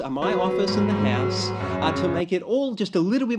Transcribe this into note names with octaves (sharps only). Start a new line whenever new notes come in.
F#3 B4
F#3
G#2
G#2
F#3
F#3
F#2
C#3